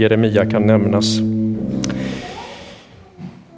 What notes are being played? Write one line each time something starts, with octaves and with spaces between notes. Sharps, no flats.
A2
C2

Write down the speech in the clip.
Jeremia kan nämnas.